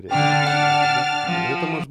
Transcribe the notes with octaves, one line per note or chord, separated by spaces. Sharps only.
D3 D4 G5 F6 A6
D4 F#5
F3